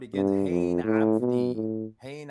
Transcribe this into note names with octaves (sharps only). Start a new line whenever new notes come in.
G2
F2
A2
B2
A2